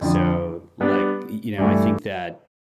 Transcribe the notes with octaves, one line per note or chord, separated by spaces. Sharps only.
F2 D3 F3
G3 B3 D4
G2 E3 A3